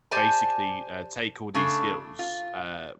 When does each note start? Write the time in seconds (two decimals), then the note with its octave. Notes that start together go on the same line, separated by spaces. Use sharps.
0.11 G4 C5 D5 G#5 A5
1.54 C#3 A3 D4
2.19 F4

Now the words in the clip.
basically uh, take all these skills? Uh,